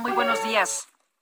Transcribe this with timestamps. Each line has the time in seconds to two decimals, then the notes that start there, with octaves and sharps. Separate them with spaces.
0.08 F#4
0.19 C#5
0.30 A4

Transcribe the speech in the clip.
Muy buenos días.